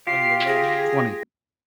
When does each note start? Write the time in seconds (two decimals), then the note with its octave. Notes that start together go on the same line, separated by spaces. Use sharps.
0.07 F4 G4 C7
0.47 G#4 A#6